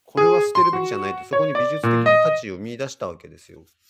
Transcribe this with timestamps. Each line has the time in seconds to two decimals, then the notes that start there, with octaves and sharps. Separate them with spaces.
0.17 G#4
0.55 C6
0.73 F#4
1.33 C#5
1.55 D5
1.83 A#2
2.06 D#5